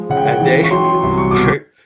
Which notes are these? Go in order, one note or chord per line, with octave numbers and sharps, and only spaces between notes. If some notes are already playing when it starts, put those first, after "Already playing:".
Already playing: F3 G#3
C#3 F#5
G5
F#5
E3 G5
C#6
F#3 C6
C2
C#6
B2 D6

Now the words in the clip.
that day, all right,